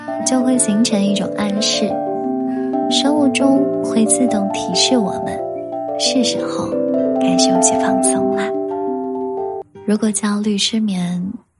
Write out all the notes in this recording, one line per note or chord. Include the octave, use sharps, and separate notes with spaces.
D4 E5 G5
D4
A4 C5 E5
F4
A4 C5
A4 B4 D5
D4 C5 E5
D4 B4 D5
D4 C5
A4 C5 E5
D4 D5 F5
D4 E5 G5
G4
C4
C4
G4
D4 E5 G5
B3
A4
B3
D4 C5 E5
G4
D4
G4
D4 D5 F5
D4
E5 G5
D4
F5 A5
A4
G4 E5 G5
G4 F5 A5
G4 E5 G5
G4 D5 F5
F4 C5 E5
D4
D4 E5 G5
A4 D5 F5
B3 B4 D5
E4 B4
E4 C5
E4 C5
C4 B4 D5
C4
C5 E5
A4
E5 G5
C4
A4 E5 G5
A4 F5 A5
C4 E5 G5
C4 E5 G5
G4
G4
G4
D4
G4 F5 A5
C4
G4
F5 A5
G4
A4 E5 G5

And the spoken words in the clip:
就会形成一种暗示，生物钟会自动提示我们，是时候该休息放松啦。如果焦虑失眠，